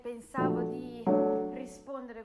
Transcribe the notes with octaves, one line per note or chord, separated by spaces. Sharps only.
A#2 F3 A3 D4 F#4
F#3 A3 D4